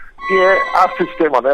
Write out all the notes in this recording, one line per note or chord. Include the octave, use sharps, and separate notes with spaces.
C#6 B6
C5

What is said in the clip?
que é a sistema, né?